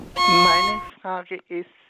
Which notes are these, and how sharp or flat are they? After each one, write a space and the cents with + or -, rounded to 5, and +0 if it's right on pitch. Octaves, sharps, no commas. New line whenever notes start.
F4 +20 C#6 -30